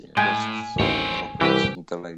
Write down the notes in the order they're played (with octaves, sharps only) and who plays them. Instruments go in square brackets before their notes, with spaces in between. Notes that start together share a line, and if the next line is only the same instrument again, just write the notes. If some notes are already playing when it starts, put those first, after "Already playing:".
[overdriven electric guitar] A2 [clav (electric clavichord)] G#3 G5 [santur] G#5
[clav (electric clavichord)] A1 D#2 [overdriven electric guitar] C4 C#5
[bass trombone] C2 [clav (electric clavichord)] E3 F#4 B4 [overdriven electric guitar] G4 G5